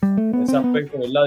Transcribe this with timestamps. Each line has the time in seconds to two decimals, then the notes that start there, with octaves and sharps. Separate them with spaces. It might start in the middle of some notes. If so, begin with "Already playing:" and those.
0.03 G3
0.17 A3
0.33 B3
0.48 C4
0.64 B3